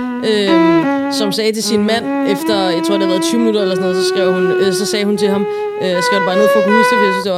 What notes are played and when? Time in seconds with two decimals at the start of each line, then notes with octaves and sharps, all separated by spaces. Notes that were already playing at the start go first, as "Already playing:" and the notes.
Already playing: B3
0.47 E4
0.86 C#4
1.64 G#3
2.03 C#4
2.42 E4
3.59 F#4
5.16 G#4
5.93 B4
6.32 C#5
6.71 B4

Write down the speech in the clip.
øh, som sagde til sin mand, efter, jeg tror det havde været 20 minutter eller sådan noget, så, skrev hun, øh, så sagde hun til ham, øh, skrev det bare ned for at kunne huske det, for jeg synes det var